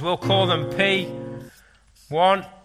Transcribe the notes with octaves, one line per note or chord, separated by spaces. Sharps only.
A#2 C#3 C4